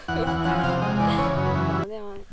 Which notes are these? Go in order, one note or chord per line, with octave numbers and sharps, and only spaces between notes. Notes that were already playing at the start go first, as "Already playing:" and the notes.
E2 F#5
E2 F#5
F3 F#5
C3 F5
G#3 D#5
E2 D5
C#3 C#5
F#2
B4
E3